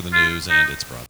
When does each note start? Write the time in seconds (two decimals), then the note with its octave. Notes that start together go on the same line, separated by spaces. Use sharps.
0.13 F4
0.50 D#4